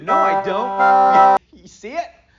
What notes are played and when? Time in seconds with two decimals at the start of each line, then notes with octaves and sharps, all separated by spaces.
0.08 G3 E5
0.43 G3
0.79 C4 F5
1.14 G3 E5